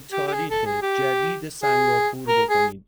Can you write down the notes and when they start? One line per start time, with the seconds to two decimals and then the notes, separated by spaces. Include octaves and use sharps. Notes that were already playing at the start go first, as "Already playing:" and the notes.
0.12 G4
0.28 G4
0.33 G#4
0.50 A4
0.66 G#4
0.82 G4
1.63 G#4
2.28 A#4
2.50 G#4